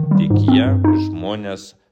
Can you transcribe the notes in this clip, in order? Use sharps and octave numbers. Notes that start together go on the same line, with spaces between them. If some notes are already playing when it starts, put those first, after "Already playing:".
Already playing: D#3
G3
G#2
C4
G2
D#4